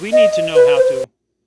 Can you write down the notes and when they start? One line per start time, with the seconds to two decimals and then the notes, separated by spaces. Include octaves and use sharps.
0.13 D#5
0.55 B4
0.77 C5